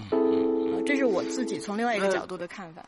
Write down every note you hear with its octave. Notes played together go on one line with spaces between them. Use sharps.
C4 E4 G#4 A4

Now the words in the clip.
嗯嗯啊，这是我自己从另外一个角度的看法。